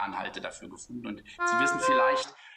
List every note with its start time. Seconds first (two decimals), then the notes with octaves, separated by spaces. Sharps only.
1.40 F4
1.82 C5